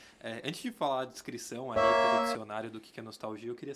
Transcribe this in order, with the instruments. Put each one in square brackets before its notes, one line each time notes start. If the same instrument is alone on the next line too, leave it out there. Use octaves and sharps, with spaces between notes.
[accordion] A#3 E5 [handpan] C#5